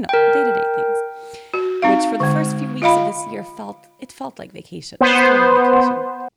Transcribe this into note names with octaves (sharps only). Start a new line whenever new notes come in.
A#4 G5
F#4
C4 D#4 F5
D3 G#3
F4 D#5 F5 B5
B3 C5